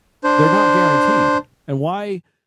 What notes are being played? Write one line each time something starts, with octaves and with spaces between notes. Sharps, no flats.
D4 C5